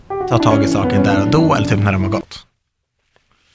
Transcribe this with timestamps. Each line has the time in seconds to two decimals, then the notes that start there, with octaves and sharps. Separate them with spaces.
0.10 G4
0.20 F#4
0.31 E4
0.40 D4
0.50 A2 C#4
0.65 E3
0.80 F#2 B3
0.94 G3 C#4
1.10 A2 D4
1.25 F#3
1.40 F#2 D4
1.55 C#3
1.70 F#3
1.85 A2
1.99 G3 E4